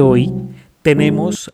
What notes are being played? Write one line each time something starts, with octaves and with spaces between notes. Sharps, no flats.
C2 C3 F#3
G#2 F3 G#3 D#4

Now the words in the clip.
hoy tenemos